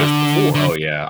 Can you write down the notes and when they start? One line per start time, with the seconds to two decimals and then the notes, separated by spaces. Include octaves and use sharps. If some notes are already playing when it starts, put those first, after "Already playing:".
Already playing: D3
0.55 D3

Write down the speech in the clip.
this before. Oh yeah.